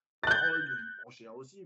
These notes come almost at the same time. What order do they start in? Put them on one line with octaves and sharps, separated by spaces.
A6 F#6 G6